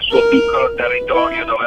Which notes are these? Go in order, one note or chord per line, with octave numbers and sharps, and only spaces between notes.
A#4
B4
E4